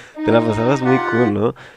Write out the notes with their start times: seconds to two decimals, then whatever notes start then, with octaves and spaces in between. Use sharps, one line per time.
0.17 D#4
0.85 F4 G4 F#5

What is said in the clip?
te la pasabas muy cool, ¿no?